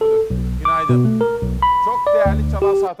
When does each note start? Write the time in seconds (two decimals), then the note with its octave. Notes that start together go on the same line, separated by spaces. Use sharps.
0.01 A4
0.30 B1
0.65 D6
0.89 B2
1.05 A3
1.21 A#4
1.42 B1
1.62 B5
2.07 D5
2.26 D2
2.62 G4